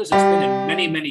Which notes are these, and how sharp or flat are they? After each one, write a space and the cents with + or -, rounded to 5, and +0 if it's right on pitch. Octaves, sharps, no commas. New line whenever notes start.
G3 +20 G4 -5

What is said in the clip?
as it's been in many, many